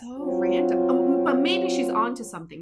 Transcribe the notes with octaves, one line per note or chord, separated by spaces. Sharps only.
F#3 C4 F4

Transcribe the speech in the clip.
So random. Um, but maybe she's onto something.